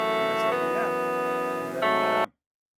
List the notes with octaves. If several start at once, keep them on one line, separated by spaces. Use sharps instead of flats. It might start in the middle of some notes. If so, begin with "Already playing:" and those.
Already playing: F#2 E3 A3
B3
G#2 F#3 A3